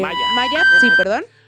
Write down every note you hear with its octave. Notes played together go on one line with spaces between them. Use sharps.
B5
G6